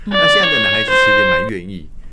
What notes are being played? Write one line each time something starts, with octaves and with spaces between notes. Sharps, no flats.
D5
C#5
C5